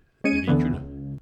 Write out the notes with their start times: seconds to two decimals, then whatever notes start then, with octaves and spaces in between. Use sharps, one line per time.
0.24 G#3 C#4 G#6 C#7 D#7
0.48 D2 D3 E3 B3
0.73 C#2